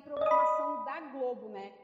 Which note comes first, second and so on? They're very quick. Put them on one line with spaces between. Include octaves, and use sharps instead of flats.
D5 D#5 D#6 B5